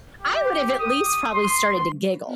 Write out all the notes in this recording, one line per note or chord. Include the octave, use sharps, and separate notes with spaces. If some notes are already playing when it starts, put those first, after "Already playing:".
G4
D#6
C6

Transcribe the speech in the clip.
I would have at least probably started to giggle.